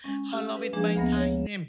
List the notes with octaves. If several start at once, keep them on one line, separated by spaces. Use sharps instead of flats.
G#3 C#4
G4 F5 F6
B4
F3 G#3 A#3 D4 G#4
D2 E3 A#3 B3 A#6
C#5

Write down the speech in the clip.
hallowed by thy name.